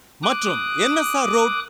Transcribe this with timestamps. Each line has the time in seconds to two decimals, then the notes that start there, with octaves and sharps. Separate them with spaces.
0.23 D6 D#6 F#6